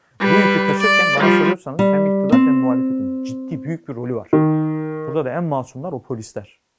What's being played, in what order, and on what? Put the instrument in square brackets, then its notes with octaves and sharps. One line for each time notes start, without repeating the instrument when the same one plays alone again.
[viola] G3 B4
D5
F3 G3
[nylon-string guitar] G3
C4
[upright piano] D#3